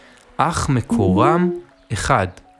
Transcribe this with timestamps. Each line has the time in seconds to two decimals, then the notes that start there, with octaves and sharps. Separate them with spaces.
0.91 A#3
0.99 F4
1.08 F#3
1.16 D#4
1.24 F4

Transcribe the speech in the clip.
אך מקורם אחד.